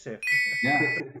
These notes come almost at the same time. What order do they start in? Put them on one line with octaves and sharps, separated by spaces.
D#7 B6 C#7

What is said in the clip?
zegt. Ja.